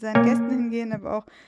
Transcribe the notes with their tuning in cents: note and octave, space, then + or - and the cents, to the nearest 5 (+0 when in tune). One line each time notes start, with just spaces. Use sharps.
A#3 +0 C#5 +0 G#5 -45